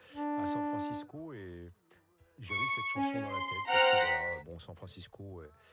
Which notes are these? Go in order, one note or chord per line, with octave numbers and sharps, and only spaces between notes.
D4
C#6
C#4
C6
C5 F#5 G5 A#5 F6
B6